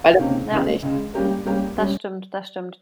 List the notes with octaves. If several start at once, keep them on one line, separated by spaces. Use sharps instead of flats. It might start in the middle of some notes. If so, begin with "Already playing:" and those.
C#2 C3 D#3 A#3 C#4
C#2 C#3 G#3
C#2 C#3 G#3
G3 A#3 C#4 G4 A#4
G3 A#3 C#4 G4 A#4
G3 C#4